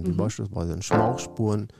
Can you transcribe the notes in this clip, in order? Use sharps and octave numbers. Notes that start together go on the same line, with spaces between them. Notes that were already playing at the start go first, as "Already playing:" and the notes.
F2 D3 F3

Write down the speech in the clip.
Mhm. Wie beispielsweise in Schmauchspuren,